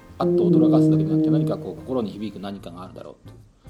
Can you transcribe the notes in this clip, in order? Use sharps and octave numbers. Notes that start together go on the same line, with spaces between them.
F3
D#3
D#3